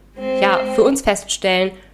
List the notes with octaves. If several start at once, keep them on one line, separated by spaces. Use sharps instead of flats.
G#3 C4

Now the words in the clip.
ja für uns feststellen,